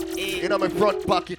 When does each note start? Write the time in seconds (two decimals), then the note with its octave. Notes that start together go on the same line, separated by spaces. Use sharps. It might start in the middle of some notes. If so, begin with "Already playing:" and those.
Already playing: E4 F#4
0.37 F4 G4
0.49 E4 F#4
0.62 D#4 F4
0.75 F4 G4
0.88 F#4 G#4
1.04 E4 F#4